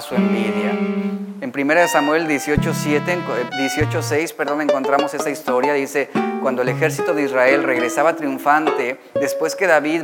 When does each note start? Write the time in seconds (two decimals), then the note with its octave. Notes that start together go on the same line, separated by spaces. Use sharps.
0.11 G3 G#3
1.79 A#5
2.19 G5
2.57 C#3 F3 G#3 E4
3.51 F#5
3.81 A#2 A#3
4.48 B5
4.69 D5
4.84 A4
4.99 C#5
5.19 D#3
5.48 B3
5.63 A5
6.15 A3 A#3 F#4 G4
6.67 C#3
6.99 G#4
7.47 E4 B4
7.76 E4 D#5
8.67 F#4 G#4 A4 B4 C#5 F#5
9.15 C#5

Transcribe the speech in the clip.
su envidia. En 1 Samuel 18.7, 18.6, eh, perdón, encontramos esa historia. Dice, cuando el ejército de Israel regresaba triunfante, después que David